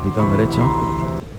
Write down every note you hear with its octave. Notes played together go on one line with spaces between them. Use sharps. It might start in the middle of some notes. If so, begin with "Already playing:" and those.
Already playing: D2 C6 D6
C3 E3 B5 C#6
B5
D2 A#5 C6
C3 E3